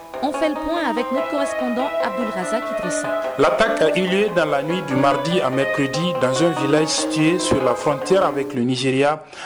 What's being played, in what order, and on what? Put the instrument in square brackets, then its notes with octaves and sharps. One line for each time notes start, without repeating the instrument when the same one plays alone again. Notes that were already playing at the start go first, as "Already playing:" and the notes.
Already playing: [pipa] E3
C3
C#4
D#4
D#4
C4
[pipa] E3 [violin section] E5
[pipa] C#4
[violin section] D#5
[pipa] E3
[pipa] E3 [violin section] E5
[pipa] C4
[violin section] E5
[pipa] E3
[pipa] D4 [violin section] E5
[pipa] A3
[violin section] D#5
[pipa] D4
[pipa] G#3 [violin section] E5
[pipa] C3
[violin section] D#5
[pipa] C3
[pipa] D4 [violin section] D5
[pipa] C3
C3
[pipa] C#3 [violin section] C5
[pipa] E3
[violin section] B4
[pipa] C#4
[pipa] D4 [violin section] C#5
[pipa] B4
[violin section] D5
[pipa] G4
[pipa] F3 [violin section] D#5
[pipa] F3
C4
C4
F#4
D#4
[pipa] C#4 [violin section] C#5
[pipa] D#3
[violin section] C5
[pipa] D#3
E4
G#3
G#3
D3
D3